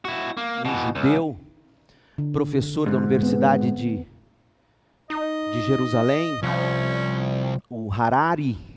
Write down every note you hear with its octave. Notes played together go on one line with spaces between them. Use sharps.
E4 F#4
A#3
B2 E3
C#2
D3
G#2
B3 C4
D#4 D#5
C2 F3 C#4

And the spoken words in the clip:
um judeu, professor da Universidade de de Jerusalém, o Harari,